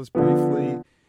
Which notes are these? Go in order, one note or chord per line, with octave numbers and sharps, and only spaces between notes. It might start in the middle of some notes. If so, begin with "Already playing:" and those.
D3 F3 B3